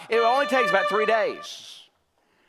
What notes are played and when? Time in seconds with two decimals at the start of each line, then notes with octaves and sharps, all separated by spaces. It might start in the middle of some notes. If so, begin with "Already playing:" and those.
0.15 D5